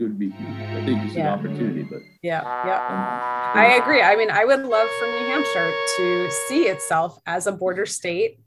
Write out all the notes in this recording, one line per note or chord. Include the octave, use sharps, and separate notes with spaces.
G#2 F4 E5 G5 A#5 C#7
D3 F#3 G#3 A3 C#5
C7
B2 A5
B5
A#4 C#5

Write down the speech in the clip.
it would be huge. I think just yeah. an opportunity, but yeah, yeah. I agree. I mean, I would love for New Hampshire to see itself as a border state,